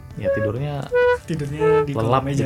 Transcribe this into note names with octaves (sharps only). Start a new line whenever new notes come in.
C#5
B4
A4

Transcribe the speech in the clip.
ya tidurnya Tidurnya di Lelap meja.